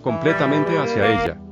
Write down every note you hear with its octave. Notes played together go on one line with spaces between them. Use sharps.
E3
G3
E3
G3
A#3
A#3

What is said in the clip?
completamente hacia ella,